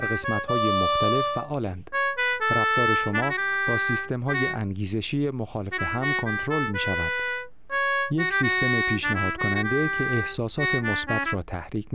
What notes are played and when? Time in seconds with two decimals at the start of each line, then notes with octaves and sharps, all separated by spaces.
0.01 G4
0.24 C#5
0.49 D5
1.94 C#5
2.18 B4
2.41 A4
3.14 D4
3.22 E4
3.30 F#4
3.37 G4
4.29 G4
4.34 F#4
5.72 F#4
5.78 E4
6.02 F#4
6.26 G4
6.50 A4
6.75 B4
7.71 C#5
8.19 F#4
8.31 G4
8.43 F#4
9.03 D4
9.15 E4
9.39 F#4
9.55 F#4
9.64 G4
10.60 F#4
10.84 D4
11.08 C#4
11.26 E4